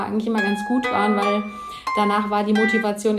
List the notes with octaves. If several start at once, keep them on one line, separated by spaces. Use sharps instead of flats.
G#5
B3
D6
C6
G4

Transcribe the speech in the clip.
eigentlich immer ganz gut waren, weil danach war die Motivation